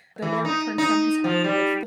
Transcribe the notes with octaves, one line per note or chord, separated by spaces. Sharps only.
E3
D#4
D#4
F3
G3